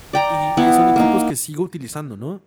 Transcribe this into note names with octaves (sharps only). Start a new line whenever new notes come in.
D5 G5 A#5
B3 E4 F#5
A#3 D#4